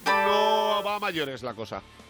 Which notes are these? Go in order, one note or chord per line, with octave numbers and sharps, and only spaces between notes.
G4 A4 D5 B5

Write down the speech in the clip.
no va a mayores la cosa.